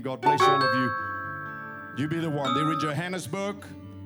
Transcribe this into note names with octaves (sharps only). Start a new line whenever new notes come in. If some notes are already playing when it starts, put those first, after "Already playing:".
F#4 A4 A5
F#4 G4 D5 C#6 E6 G#6
C5 G6
C#4 D#6 E6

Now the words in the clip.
God bless all of you. You be the one. There in Johannesburg,